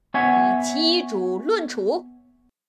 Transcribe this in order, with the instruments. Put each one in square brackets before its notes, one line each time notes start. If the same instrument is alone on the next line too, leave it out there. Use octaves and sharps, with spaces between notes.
[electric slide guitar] B3 C#5 E5 G#5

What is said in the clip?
以欺主论处。”